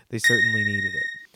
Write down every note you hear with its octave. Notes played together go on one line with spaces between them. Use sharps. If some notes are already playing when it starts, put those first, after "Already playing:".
A#6